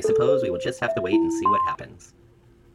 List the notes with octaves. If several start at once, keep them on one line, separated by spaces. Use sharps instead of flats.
A4
C5
E5
E4
C6